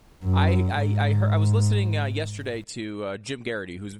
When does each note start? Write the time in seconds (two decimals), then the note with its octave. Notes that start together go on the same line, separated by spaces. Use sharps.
0.24 F#2
0.77 G#2